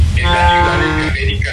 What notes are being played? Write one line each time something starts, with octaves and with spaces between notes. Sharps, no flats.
F3
D#3